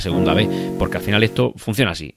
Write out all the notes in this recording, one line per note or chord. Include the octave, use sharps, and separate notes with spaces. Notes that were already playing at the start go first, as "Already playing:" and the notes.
C#3 F#3 A#3 E4